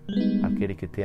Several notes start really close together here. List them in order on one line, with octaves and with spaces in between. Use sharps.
G3 G#3 B3 D#4